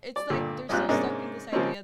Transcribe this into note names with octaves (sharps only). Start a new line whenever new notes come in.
D5
G2 A#2 D3
A#1 G#2 G3 C4 F4 F#6
G#2 C3 G#3 A#3 C#4 D4
C#3 F3 G#3 A#3 C4 C#4